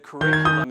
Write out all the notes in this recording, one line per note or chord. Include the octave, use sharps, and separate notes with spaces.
D#3 G6
G#6
D#6 G6